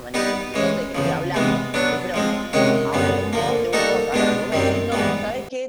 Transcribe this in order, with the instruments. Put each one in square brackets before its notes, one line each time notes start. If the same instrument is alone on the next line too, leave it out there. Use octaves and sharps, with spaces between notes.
[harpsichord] G3 B3 D#4 G4 B4
E3 G#3 C#4
E2 C#3 F3
C3 E3 G#3 B3
F#3 B3 D4 F#4
F3 G#3 C4
C3 D#3 G#3 C#4 F#4
F#2 D3 G3 B3
D3 F3 A#3
G3 A#3 D#4 F#4 A4
B2 G#3 B3 D4 G4
F#2 D#3 G3 C4
G#2 E3 G3 B3